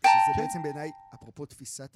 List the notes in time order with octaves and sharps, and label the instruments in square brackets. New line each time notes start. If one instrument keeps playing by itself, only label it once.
[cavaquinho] G5 A5 A#5